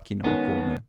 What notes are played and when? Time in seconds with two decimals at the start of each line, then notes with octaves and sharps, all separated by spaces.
0.24 D#2 D#3 G#3 B3 C#4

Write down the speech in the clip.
chi no, come.